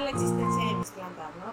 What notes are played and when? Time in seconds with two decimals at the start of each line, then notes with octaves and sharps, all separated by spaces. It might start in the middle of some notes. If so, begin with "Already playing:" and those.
0.13 A#2 F3 A#3 D#6
0.43 C6